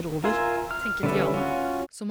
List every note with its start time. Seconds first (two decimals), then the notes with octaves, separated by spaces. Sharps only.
0.24 F4 A#4 E5 G#5 C6
0.71 F6
1.03 D3 G3 C#4 B4 E5
1.34 C#4 F4 F#4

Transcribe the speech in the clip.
er over. tenker Triana, som